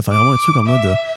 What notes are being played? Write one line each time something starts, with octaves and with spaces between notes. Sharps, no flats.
D6
E5